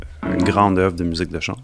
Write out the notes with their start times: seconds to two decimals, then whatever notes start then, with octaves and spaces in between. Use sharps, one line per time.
0.23 F#2 F#3 A3 C#4 E4
0.38 G#2
0.43 G2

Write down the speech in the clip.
une grande œuvre de musique de chambre.